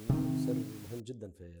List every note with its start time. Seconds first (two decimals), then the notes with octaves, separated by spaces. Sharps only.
0.10 C3
0.13 D#3
0.17 C4